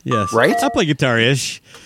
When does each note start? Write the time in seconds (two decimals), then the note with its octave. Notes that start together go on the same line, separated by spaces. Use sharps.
0.11 D6
0.38 A#4
0.51 F5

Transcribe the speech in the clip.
Yes. Right. I play guitar ish.